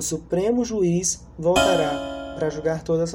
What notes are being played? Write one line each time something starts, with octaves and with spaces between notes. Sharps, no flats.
C#4 E4 F4 D#5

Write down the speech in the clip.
Supremo Juiz, voltará para julgar todas